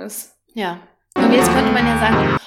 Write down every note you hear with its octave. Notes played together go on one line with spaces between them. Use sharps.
F#3 G3 C4 D4 F#4
D#2 F3 F#3 A3 F#4
C#2 A3
D#2
F2 G#2 C3 D#3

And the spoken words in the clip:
ist. Ja. Und ähm. jetzt könnte man ja sagen,